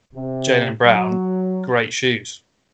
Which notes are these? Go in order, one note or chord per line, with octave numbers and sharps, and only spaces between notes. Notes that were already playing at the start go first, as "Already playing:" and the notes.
C3
F#3